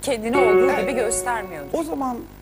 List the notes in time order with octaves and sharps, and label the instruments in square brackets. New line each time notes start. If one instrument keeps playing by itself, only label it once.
[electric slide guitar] F#4 C#5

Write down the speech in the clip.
Kendini olduğu Evet. gibi göstermiyordu. O zaman